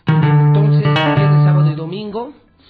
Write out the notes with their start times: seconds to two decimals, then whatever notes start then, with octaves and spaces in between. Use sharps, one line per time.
0.08 D#3
0.23 D3
0.85 D3
0.96 D#3
1.06 D3
1.17 D3